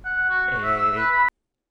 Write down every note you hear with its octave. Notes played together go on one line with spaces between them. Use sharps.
F#5
F#4
F#5
E5
E6
B4
B5